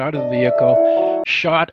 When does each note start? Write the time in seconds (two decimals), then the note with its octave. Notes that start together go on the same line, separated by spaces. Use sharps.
0.15 D4 D#5
0.35 D4
0.45 E5
0.55 A3
0.68 F#5
0.75 E4 F5
0.96 F#3
1.06 F#5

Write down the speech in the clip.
out of the vehicle, shot